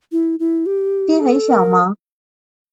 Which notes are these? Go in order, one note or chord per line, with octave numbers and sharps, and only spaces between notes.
E4
E4
G4
A4
A#4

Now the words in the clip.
声音很小吗？